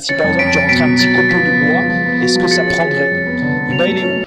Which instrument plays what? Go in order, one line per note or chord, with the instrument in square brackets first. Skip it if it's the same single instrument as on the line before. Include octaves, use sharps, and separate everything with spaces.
[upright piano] C#4 [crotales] A6 C#7
[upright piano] F2
[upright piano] C#4 [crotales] B6 D7
[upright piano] F2
[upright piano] B2 [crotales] B6 D7
[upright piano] F#3
[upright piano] F#3 [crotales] A6
[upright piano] B3
[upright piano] F3 [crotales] B6
[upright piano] B3
C#3
F3
F3
B3
F#4
F3
[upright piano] G#4 [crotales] A6 C#7
[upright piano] C#4
G#4
C#4
F2
B3
D3
B3
[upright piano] F#3 [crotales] C#7 F7
[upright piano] A3
C#4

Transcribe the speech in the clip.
Si par exemple tu rentrais un petit copeau de bois, est-ce que ça prendrait? Il est où?